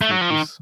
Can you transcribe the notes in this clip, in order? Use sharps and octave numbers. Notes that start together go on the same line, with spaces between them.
A3
F#3
F3
D#3